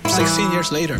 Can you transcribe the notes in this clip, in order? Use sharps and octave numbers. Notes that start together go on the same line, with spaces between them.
E4
F#3
E3